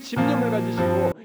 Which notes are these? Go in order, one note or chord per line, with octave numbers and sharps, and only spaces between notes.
A#2 F3 A#3
G2 F3 C4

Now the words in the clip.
집념을 가지시고